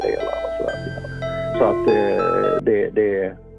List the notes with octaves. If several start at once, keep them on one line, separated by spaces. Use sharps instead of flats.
G5
E5
G6
E5
F4
G#5
E6
D#5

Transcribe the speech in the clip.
delar och så där. Så att eh, det, det,